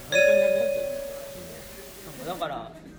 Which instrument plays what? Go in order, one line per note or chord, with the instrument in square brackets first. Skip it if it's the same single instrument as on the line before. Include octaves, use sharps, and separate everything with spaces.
[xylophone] C#5 D5 D#7